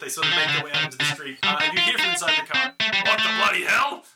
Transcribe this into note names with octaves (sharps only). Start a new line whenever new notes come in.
D#3
F3
D#3
D3
D#3
D3
G3
D#4
F4
D#4
F4
D#4
C4
A3
G3
A3
A3